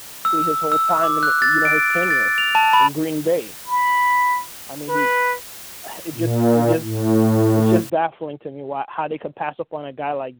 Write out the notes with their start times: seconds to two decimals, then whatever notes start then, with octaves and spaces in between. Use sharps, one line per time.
0.25 E6
0.72 E6
1.03 D6
1.23 F#6
1.42 A6
1.65 D7
2.10 A6
2.38 F7
2.55 A5
2.73 B5
3.67 B5
4.89 B4
6.16 A#2
6.81 A2